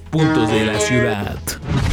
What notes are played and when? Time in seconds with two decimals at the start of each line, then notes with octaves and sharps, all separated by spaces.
0.18 D#3
0.48 C#3
0.73 G#3